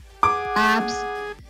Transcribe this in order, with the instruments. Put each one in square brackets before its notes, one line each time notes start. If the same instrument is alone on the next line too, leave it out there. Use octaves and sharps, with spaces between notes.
[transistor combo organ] G#4 [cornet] F#5 [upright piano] D6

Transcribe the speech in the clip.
apps